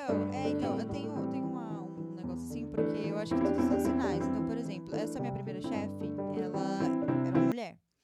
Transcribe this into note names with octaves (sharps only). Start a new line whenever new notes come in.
G2 A3 D4
D3
A3 D4
A2 G3 C4
A3
A2 G3
A3
E3 G3 C4
E3
E3
E3
E2
D3
E3 A3 D4
E3
E2 C4 E4
E4
D4 G4
E2 C4 E4
D4 G4
E2 C4 E4
D4 G4
E3
C4 E4
E3
E3
E3 A3 D4
C3 G3 C4
D3 A3
C4 E4
G2
D3 A3
G3
D3
A3
E3 G3 C4
E3 C4 E4
D4
C3 C4 E4
E3 C4 E4